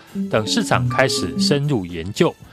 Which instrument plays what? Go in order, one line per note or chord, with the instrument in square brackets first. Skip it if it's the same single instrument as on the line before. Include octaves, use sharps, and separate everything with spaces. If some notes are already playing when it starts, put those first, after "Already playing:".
[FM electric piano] G3
A4
C#4
B2
D6
G#4
C4
G3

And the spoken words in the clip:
等市场开始深入研究